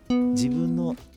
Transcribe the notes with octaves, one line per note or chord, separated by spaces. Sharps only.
B3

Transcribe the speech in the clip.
自分の